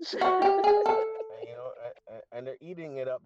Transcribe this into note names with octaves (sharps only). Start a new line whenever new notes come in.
F#4
G4
G#4
A4